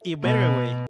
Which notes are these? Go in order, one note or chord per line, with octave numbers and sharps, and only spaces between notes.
B2